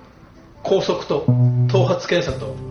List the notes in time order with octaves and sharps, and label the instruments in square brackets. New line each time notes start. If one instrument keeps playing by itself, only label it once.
[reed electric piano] B2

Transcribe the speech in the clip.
高速と頭髪検査と